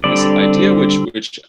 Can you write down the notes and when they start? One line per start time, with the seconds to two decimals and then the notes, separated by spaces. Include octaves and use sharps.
0.04 D3 G3 C4 D5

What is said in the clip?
this idea, which which